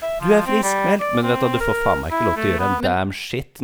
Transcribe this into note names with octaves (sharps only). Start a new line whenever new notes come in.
E5
F3
C4
G3
D5
C4
A#4
E4
A3
B3